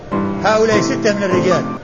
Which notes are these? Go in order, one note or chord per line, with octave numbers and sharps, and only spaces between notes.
G2 E3 G3 C6
C3 E3 A3 E4 C6
C3 F3 A3 D4 C6
D6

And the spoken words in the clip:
هؤلاء ستة من الرجال.